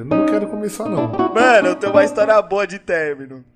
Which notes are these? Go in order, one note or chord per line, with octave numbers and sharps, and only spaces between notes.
C#4 D#4
D#4
D4 E4
G4
E4 F#4
D4 E4
C#4 D#4
D#4
C4 D4
C#4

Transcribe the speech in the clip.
Eu não quero começar, não. Mano, eu tenho uma história boa de término.